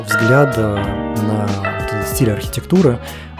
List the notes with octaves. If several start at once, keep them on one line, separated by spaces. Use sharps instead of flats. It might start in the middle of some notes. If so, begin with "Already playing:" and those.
A#4 D#5 E5 F6
A#3 D4 D#4 G4
G4 A4 E5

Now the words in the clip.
взгляда на вот этот стиль архитектуры.